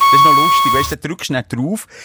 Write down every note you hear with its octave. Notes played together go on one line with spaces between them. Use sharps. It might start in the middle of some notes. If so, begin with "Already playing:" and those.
C#6